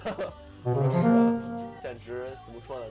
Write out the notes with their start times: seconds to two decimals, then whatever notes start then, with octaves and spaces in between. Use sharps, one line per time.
0.66 B2
0.75 C#3
0.84 C3
0.93 F3
1.02 A#3